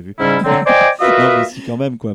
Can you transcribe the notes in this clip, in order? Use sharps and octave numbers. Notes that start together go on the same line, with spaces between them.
G#2 C#3 G3 C#4 E4
D3 F#3 C4
C5 D5 D#5 G5 G#5 D6
F4 F#4 A#4 B4 D#5 E5